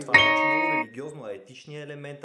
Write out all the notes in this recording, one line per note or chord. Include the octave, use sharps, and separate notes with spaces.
D#4 C#5 A#6 G7